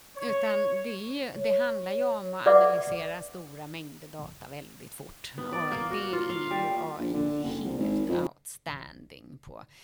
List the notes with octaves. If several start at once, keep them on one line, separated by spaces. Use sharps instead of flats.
C#5
C#5
B4 D5 E5 F#5 D6
B3
D5
A#3
F#4
F4
F5
G3
A#1
D3
F#1
C2
G#1
F2